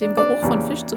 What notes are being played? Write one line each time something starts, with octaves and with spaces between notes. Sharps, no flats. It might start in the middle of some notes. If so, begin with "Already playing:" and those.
Already playing: E2 C#3 A#3 D4 D5
D4 D5
E2 C#3 G3 A#3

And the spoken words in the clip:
dem Geruch von Fisch zu